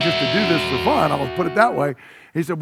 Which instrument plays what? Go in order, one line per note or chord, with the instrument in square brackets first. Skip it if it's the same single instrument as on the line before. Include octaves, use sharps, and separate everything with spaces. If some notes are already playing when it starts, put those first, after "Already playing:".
[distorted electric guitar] F#4 E5